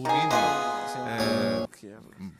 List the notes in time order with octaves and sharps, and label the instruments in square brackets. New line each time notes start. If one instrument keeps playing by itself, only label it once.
[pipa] D#3 G#4
[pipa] G#3 F4 G#4 [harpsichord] B3
[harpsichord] A#1 C#5